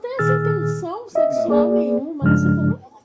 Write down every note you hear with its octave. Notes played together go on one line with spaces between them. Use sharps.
A#2 D#3 G#4 E6 F6 A6
D#5 E5
A#3 G#4 D5
G2 C#3 F3 G#3 D4 F6